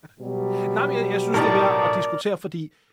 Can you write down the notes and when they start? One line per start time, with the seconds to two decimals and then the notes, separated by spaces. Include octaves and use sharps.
0.20 B2 F#3 G3
1.34 A2 D#4 A#4 D5 A5